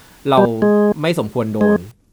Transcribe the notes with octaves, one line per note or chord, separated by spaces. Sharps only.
G3
G#3
G#3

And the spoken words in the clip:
เราไม่สมควรโดน